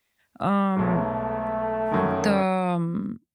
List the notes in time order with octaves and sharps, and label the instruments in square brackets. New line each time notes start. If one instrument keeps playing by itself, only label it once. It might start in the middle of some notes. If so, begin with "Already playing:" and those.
[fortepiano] B1 G#2 [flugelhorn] A3
[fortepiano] F#2 D#3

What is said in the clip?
Ам, та,